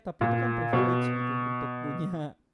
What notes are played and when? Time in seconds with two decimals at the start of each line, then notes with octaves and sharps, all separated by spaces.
0.21 A#2
0.73 B2